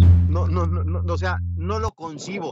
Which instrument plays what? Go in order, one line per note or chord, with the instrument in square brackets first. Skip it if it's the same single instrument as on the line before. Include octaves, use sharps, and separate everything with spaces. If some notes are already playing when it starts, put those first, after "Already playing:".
Already playing: [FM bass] F2